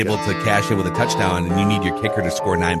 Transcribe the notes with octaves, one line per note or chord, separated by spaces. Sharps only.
D3 E3 D4
F2 A2 G3 A4 A#5
C3 D4 G#4 G5
G#2 G#3 C#5 D#5 F#5
D#3 G#4 A5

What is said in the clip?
able to cash in with a touchdown, and you need your kicker to score nine